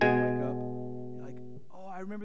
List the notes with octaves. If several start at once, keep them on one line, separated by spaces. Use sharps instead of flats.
B2 G#3 G#5